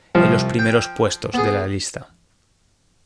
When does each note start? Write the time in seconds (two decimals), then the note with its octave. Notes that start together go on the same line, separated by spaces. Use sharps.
0.15 C2 F3
0.59 G5
1.34 B3 G#4